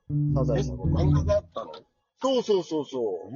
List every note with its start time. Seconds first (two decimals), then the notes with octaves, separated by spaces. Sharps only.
0.10 D3
0.29 C2 B2
0.83 F#1 E2 D3 E3
1.02 D3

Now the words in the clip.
サザエさんの漫漫画があったの？そうそうそうそう。